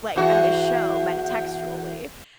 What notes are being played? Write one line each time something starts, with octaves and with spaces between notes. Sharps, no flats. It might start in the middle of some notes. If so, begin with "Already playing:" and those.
E2 F#4